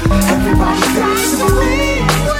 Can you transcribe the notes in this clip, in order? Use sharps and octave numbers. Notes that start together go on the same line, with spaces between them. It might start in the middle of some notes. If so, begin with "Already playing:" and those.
Already playing: E4
G3
C4
D#4
D#4
C4
G4
D#4
G4
D#4
D#4
D#3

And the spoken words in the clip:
everybody got to win.